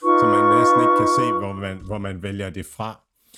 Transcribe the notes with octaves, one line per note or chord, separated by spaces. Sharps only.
D#4 F4 B4 C#6